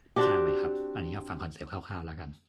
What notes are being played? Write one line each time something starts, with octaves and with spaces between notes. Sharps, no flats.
C4 D4 F#4 G4